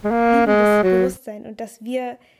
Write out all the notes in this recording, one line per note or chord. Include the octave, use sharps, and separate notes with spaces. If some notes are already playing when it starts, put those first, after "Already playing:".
G#3
A#3
G#3
F#3